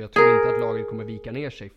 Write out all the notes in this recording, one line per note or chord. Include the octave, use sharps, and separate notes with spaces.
G#4 A#4